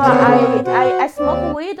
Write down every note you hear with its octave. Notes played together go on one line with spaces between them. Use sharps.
B3 C4 C#5
F#4 C5 F#5
D#2 C4 D5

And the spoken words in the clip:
I I, do. I, I smoke weed